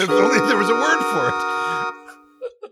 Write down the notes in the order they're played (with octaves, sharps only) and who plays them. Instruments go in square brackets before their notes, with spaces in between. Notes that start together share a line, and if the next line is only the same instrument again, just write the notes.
[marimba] D4 G#4 B4 [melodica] F#4 A#4 D#6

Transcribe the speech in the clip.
If only there was a word for it.